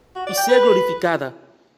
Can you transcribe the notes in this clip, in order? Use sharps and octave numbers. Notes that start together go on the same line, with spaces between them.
F#4
D5
G5
B4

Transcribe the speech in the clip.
y sea glorificada,